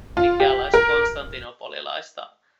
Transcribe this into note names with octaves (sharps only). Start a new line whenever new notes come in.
F4
G4
A#4